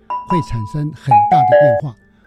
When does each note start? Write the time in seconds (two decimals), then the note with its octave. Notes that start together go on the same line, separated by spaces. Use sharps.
0.10 B5
0.30 B5
1.11 G#5
1.32 F#5
1.52 D5